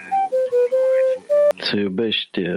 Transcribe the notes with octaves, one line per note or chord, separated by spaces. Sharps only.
G5
C5
B4
C5
D5